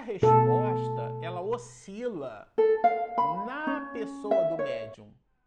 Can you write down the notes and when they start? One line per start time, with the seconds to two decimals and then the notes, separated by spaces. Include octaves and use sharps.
0.22 B2 A4
2.58 A4
2.84 F5
3.18 B5
3.67 C#4
4.31 E5
4.59 C#5